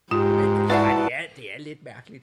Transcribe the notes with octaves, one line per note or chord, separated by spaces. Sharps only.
G#2 F4 G4
E4 F#4 B4 D5 F#5 A5